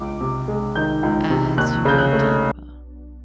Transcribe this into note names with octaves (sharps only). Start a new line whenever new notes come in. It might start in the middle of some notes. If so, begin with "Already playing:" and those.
Already playing: C#2 D6
C3
G#3
D#3 G6
C#2
C3
D#2 F#6
C#3 G6
F#6
A3